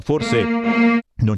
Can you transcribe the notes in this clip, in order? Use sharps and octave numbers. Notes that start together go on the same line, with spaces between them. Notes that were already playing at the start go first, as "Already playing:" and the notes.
A#3
A#3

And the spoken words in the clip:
forse non